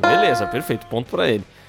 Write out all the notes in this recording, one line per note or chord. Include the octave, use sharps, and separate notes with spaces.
F4